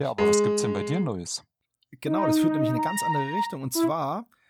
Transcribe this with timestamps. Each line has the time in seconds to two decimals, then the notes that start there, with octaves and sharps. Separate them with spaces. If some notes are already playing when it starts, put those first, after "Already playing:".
0.18 G#3
2.07 D#4
2.78 A#5
3.75 E4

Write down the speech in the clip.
Ja, aber was gibt's denn bei dir Neues? Genau, das führt nämlich in eine ganz andere Richtung. Und zwar